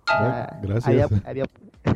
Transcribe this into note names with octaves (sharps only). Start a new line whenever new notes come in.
D#5 E5 G#5 A5 D#6 F6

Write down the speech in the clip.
O sea, Gracias. Había, había,